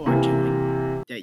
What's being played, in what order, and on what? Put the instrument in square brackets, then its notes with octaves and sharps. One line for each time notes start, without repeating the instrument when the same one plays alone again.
[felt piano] C3 E3 A#3